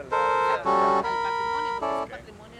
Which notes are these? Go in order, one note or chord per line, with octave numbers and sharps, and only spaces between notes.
A4 A#4 C5
G3 C#4 F#4 A4
A#4 B5
C#4 E4 A4 D5